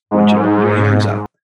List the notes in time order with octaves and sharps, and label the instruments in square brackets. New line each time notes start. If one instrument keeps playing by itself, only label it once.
[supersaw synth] G#2